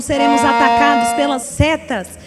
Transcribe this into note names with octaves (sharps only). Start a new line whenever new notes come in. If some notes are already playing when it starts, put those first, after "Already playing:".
A#3 F5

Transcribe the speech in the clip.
seremos atacados pelas setas